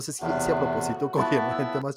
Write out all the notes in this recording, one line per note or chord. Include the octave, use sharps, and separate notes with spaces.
E2 A2 C3 F#4 F5
F3 F#3 B3 E4 A5
E6